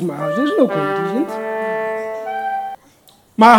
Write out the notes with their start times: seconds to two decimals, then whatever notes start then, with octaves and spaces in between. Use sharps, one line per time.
0.20 D5
0.70 G3
1.28 A3
2.26 G5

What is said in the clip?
my house. There's no conditions. My